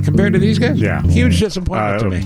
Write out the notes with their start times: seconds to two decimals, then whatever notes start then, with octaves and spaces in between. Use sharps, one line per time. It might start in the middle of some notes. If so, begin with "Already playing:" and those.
Already playing: G2 D3
0.14 F3 A3
0.36 D3
0.41 G2
1.04 F2 D3